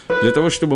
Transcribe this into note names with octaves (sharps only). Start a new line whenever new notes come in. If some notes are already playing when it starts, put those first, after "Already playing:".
B4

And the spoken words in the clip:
для того, чтобы